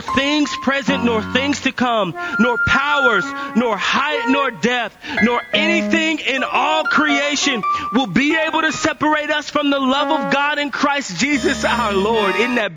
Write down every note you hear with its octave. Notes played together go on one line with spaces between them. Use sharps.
C6
F#2
F4
F6
C#4
C6
A#4
G#6 B6 C7
G#3 D#5
D5
F#4
F6
A#3
C6
F#4
D6
A4
C4
D#6
C#4
D2 D#5 A6
F#4 D5 G#5 A#5 D#6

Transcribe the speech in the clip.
things present nor things to come, nor powers, nor height nor depth, nor anything in all creation will be able to separate us from the love of God in Christ Jesus our Lord. Isn't that